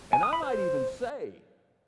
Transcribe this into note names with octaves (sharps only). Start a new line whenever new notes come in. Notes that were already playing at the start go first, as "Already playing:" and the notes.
G#5
D#6
B5
C5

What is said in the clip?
And I might even say